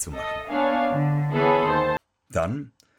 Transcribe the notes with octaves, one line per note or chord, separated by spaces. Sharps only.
A4 D#5
B3 D4 C#5 F5 G#5
D3
E3 B3 G#4 A4 B4 C#5
D#2 C5 A5